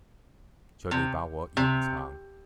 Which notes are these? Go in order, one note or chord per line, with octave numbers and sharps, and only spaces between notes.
C3
C3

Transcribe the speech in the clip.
：“求你把我隐藏，